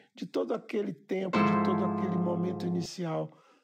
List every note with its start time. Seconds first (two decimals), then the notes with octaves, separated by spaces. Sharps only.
1.33 G#2 F3 E4 A4 C5